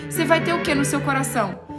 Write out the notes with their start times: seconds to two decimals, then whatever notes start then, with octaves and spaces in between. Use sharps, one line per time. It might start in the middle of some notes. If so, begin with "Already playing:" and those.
Already playing: D3
0.16 A#3 F#4
0.41 G3 C#5
0.66 D2 B4
0.91 D3
1.16 A#3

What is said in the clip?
Você vai ter o que no seu coração?